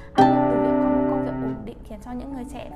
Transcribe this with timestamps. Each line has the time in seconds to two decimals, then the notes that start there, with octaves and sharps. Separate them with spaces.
0.18 C3 D4 G5 A5